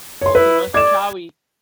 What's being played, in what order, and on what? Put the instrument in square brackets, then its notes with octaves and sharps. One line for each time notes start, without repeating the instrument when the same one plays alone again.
[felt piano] C#5 C6
[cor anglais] E4 [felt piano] B4
[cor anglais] D5 [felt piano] G#6 E7